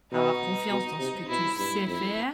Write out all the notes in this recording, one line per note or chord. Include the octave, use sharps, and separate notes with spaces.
B2 D#4
B2
C3
B2 E4
G2 E4
F2 E4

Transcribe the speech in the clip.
Avoir confiance dans ce que tu sais faire.